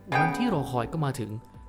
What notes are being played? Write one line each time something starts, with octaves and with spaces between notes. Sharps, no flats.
C#3 B3 G5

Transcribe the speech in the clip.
วันที่รอคอยก็มาถึง